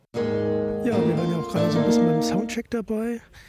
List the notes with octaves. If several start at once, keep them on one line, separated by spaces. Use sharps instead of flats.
D#2 G#2 D#3 G#3
F2 A2 C#3 A3 A#3
F4
A3 D4 E4 A4 E5 A5
A#3 D#4 F5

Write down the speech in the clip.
Ja, wir waren ja auch gerade so ein bisschen beim Soundcheck dabei